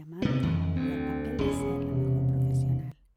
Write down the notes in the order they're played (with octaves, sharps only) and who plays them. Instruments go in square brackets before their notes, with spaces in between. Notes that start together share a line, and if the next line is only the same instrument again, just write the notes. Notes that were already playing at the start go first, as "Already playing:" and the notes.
[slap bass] C3 B3
[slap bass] F2 [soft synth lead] E3
[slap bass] D2 [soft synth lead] C4
[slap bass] E1 C#4 [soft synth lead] G#4
[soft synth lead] C3